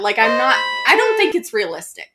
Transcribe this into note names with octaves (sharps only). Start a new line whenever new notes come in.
C5 D#5
B5
A4